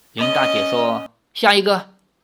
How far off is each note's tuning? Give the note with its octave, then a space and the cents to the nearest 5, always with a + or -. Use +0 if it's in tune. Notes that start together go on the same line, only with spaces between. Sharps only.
C#4 +0 D#5 +0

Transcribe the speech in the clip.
林大姐说：“下一个。”